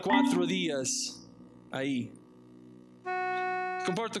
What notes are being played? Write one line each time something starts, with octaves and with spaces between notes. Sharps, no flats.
B3 C#4
F#4